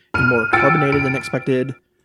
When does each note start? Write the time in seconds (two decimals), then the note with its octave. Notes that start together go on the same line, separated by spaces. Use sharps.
0.14 F6 D#7
0.53 G5 E6 A6 C#7 D7
0.92 D7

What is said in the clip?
and more carbonated than expected.